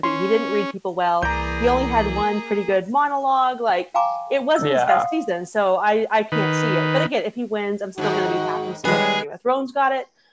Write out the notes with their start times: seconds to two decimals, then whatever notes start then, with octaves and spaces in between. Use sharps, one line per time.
0.03 C#4 C6
1.22 C2 E3 A#3 G#4 D5 A#5 G6
3.94 F5 G5 G#5 A#5 C6 D6
4.56 E6
4.88 F5 F#5 C6 D#6
6.32 D#3 B4
7.98 G#2 D#3 F#4
8.85 D#2 G3 G#3 B3 G#4